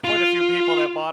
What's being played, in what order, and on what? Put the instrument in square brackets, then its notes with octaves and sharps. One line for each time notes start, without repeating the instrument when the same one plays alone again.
[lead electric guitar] F4